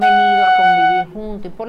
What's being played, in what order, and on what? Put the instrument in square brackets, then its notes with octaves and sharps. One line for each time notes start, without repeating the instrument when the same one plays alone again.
[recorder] F#5